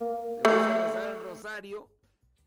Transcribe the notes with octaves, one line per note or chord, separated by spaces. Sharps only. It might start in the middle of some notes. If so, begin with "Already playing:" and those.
Already playing: A#3
A3